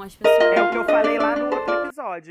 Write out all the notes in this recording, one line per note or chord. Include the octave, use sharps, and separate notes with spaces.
A#4 D#5
F4 D#5
F4 F5
F4
D4 D#5
D4 D5
D4 D5
D4
A4 C5
F4 D5